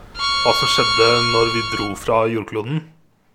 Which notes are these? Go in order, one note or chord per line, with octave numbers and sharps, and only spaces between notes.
C#6 F6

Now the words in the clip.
hva som skjedde når vi dro fra jordkloden.